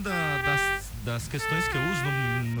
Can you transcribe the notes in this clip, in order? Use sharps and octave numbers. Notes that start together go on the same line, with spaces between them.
G4
G4
A4
F4
G4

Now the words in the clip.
da, das, das questões que eu uso no, no